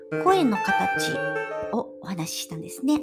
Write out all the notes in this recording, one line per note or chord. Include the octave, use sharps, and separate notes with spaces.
D#3
A4
A5
G5
D#3
C#5
A4
D#5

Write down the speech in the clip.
声の形をお話ししたんですね。